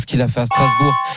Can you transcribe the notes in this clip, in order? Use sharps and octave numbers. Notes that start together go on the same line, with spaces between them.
G5 C6 C#6 A6